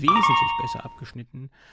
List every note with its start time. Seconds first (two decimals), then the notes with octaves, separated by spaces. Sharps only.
0.08 D6
0.16 A#5
0.23 C#6
0.31 A#5